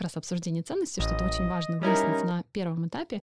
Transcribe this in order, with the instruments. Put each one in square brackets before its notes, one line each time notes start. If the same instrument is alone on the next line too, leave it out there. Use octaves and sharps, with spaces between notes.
[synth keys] A1 [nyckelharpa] D#5
[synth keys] G3 C#4 E4 [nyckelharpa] D#4 A#4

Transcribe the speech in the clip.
раз обсуждение ценностей, что это очень важно выяснить на первом этапе.